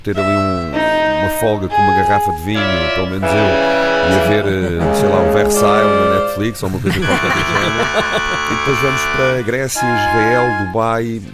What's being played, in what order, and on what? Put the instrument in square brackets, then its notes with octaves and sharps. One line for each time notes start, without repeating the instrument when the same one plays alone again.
[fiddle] E5
D#4
G#4
[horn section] E4 F4 A#4 C#5 D5 E5
C#3 E3 G3
[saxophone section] D#2 C#3 [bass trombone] G#3
[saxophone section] F4 C5 D5
[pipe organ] D2 A3 D6 F#6 G#6
[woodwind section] D#4 F4 [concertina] G#5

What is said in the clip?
ter ali um- uma folga com uma garrafa de vinho, pelo menos eu, e a ver, eh, sei lá, o Versailles na Netflix ou uma coisa qualquer do género. E depois vamos para Grécia, Israel, Dubai